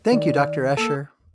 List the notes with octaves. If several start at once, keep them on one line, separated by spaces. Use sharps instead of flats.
D#3 D5
A#3 A4 E6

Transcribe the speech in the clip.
Thank you, Dr. Escher.